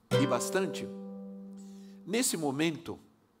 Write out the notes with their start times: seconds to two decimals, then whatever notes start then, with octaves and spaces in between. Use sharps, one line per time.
0.11 G3 B4 C5